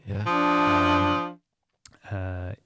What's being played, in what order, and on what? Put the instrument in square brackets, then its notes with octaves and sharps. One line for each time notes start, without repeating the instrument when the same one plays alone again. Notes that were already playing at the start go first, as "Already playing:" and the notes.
[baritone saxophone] F3 [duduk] D4 [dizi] D#6